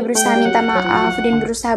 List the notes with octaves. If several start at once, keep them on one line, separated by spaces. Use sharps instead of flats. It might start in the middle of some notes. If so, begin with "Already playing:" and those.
Already playing: G3
A3 G5
G#3
G3
F#3 F#5
F#3
F3
F#3
F3
D3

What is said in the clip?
berusaha minta maaf dan berusaha